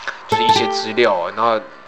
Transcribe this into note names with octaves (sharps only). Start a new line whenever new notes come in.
A4
A4
G4